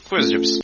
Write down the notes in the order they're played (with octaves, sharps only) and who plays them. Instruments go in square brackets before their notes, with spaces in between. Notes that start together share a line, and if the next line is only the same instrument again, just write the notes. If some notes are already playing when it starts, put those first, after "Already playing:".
[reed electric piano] A3 C#4 F4 A4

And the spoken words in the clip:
Coisa de absurdo.